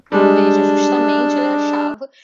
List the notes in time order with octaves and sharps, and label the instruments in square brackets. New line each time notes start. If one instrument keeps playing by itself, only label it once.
[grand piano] G3 G#3 [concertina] D4